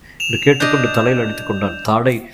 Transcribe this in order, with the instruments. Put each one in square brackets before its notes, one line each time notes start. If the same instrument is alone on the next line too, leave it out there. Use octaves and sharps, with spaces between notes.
[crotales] E7 F7
[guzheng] D4 D#5 [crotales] G6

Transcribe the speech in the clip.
என்று கேட்டுக்கொண்டு தலையில் அடித்து கொண்டான். தாடை